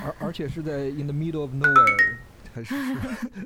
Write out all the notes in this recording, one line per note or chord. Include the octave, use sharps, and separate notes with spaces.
F#6
E6
C#7
A#6